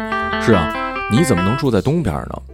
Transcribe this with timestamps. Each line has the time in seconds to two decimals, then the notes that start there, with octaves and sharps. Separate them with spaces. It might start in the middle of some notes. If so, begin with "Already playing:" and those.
Already playing: A3
0.12 G4
0.33 A3
0.53 E4
0.75 C4
0.96 G4
1.17 C4
1.37 E4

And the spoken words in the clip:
是啊，你怎么能住在东边呢？